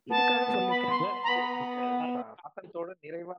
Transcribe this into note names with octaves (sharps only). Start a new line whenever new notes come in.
B3 A5
B5
C6
A#5
B3 B5